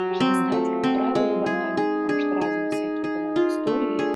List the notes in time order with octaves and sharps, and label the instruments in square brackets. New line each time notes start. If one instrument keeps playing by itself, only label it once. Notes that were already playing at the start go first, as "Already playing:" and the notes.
Already playing: [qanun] F#3
[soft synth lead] G4
[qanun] C4 [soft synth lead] F#4
[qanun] A3 [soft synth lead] F4
[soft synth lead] F4
[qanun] C4 [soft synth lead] F#4
[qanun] G#3 [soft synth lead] F4
[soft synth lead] E4 [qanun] G#4
[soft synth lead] F4
E4
[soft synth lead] D#4 [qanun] G#4
[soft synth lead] D4 [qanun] G#4
[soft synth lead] D#4 [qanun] G#4
[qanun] G#4
G#4
F4
[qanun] A3 [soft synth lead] D4
[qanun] G#4